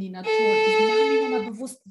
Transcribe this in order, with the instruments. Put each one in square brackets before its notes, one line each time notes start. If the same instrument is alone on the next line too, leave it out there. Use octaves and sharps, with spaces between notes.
[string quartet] A4